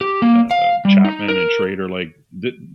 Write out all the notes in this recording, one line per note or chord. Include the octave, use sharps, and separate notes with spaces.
G4
A#3
F5
G3
D#4
A#4